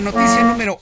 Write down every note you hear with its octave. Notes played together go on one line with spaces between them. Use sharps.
A2 F#3 A#3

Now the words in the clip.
noticia número